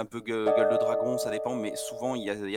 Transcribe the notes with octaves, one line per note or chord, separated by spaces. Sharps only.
A4 D5 D#5 F#5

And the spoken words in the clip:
un peu gueule de dragon, ça dépend, mais souvent il y a, il y